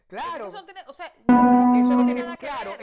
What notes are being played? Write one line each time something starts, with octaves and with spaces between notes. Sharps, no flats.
B3